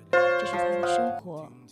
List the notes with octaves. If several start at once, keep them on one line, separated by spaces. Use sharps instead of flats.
F4 C5 C#5
F3
F5 F#5 D#6